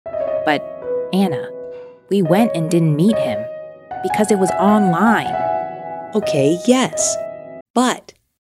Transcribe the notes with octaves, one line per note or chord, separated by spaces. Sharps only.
E5
D#5
C#5
D#5
B4
B4
D#5
C#5
C#5
D#5
F#5
G#5
F#5
E5
F#5
F#5
G#5
F#5
E5
F#5
D#5
D#5
E5